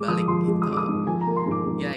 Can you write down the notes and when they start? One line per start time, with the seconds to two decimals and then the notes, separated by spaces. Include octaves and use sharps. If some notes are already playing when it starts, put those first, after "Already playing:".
Already playing: G#3 D6
0.08 F3 D#6
0.28 F3 C6
0.48 G#3
0.62 D#6
0.67 F3 D6
0.77 D#6
0.87 G#2
1.07 F3 G#5
1.21 A#5
1.27 A#3
1.36 C6
1.46 G#2
1.51 D6
1.66 G#2